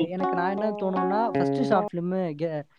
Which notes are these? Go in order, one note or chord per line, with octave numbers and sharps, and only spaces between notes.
C#4 F#4
G#3
C#4 F#4 C#5
C#3
G#3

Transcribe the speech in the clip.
எனக்கு நான் என்ன தோணும்னா ஃபர்ஸ்ட் ஷார்ட் ஃபிலிம்